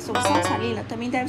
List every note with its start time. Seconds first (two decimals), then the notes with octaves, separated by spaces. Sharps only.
0.15 B3
0.25 G3
0.35 F3
0.45 F#3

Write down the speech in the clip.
solução salina também deve